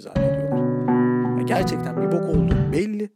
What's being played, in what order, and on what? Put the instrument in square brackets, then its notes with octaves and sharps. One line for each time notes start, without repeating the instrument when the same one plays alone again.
[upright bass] D3 [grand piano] C#4
[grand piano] B2
B2
B2
[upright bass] E3 [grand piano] B3
[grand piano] G3
[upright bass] E3 [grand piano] G3
[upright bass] D3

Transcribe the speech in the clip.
zannediyorlar. Ya gerçekten bir bok olduğun belli.